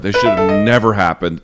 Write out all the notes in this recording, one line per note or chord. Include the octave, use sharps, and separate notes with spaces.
B4
E5
A4
D#5